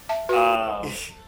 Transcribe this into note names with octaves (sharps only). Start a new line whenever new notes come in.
E5 A5
F#4 B4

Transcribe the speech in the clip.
Um,